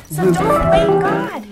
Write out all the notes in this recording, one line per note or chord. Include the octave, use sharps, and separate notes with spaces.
E2
C#3 E3 G3
D5
E2 E5
C#3 E3 G3
E2 G4
C#3 E3 G3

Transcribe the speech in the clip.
So Root don't blame God.